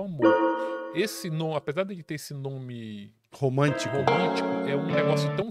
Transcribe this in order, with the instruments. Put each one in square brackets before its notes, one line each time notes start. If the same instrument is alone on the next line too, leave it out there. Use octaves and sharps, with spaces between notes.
[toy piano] E4 A4 C5 C#6
[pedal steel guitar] D#4 E4 [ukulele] C5
[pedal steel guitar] F#3 A3 C#4 [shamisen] A#3
[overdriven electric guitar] D3 [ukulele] A4 D5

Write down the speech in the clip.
amor. Esse nome, apesar de ele ter esse nome romântico, romântico, é um negócio tão